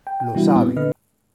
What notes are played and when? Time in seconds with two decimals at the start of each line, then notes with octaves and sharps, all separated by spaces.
0.07 G5
0.20 G5
0.35 B2 E3 G3 D4 E4 F#4
0.56 A#2 B3 C4
0.76 A#2 D3 B4 D#5 F6